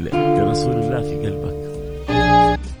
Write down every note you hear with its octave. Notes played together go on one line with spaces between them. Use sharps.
D3 F4
A#1 D4 G#4